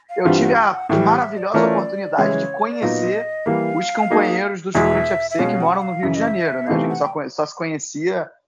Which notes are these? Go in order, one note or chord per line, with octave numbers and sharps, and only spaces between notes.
F5
G2 E3 G3 C4 F4 F#5
F#5
G5
F#5
A2 E3 G3 G5
F#5
E5
D5
E3 A3 C#4 F4 A#4 D5
C#3 E3 G#3 C#4 E4 C#5
D5
A#2 F#3 B3 D#4 F#4 D#5
E3 G3 A#3 F5
F#3 A#3 D#4 G#4
E2 B2 G#3 E5
E5
B2 G#3 C#4 F#4 F5
F#5
F5
F#2 C#3 E3 E5
D#5
E5
C3 E3 A3 C4 D#4 F5
F#5
G5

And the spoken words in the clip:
eu tive a maravilhosa oportunidade de conhecer os companheiros do Chucrute FC que moram no Rio de Janeiro. Né? A gente só, só se conhecia